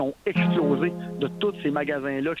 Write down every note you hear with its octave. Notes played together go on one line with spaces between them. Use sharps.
F3 G#3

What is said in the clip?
ont explosé de tous ces magasins-là, que